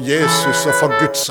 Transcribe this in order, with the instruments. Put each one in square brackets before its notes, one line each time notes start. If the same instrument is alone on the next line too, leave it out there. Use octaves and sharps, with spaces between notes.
[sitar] D3
[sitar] C#3 E3 [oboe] A4
[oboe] B4
B4
A4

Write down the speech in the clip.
Jesus og for Guds